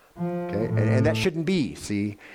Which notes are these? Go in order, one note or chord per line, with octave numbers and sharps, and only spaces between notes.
F3
A2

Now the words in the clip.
Okay? And, and that shouldn't be, see?